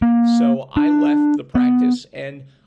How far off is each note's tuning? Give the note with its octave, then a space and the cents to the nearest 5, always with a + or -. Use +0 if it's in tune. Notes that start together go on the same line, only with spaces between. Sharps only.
A#3 +15
D4 +10
B3 +10